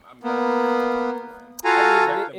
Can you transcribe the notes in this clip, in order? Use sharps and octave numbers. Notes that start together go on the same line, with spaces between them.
A#3 B3
F4 F#4 A4 F5 G#5 A#5